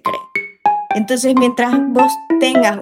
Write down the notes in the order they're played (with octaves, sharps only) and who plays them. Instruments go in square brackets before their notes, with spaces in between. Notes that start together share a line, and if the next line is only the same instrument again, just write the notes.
[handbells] C6
C#7
G#5
G5
C6
C#4
A5
E4
E5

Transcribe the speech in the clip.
cree. Entonces, mientras vos tengas